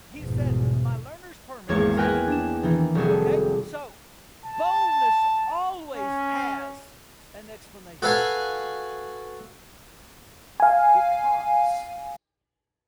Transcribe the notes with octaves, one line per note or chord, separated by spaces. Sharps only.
G1 E2 G#2 B2 F3
G#1 E2 G#3 A#3 C#5 G#6
A#4 B4 G5 G#5 F#6 A#6
D4 E7
D#3 E3
F1 G3 F#4 G#4 A4
A5
C#4
F#4 A4 B4 F5 G#5
F5 G#5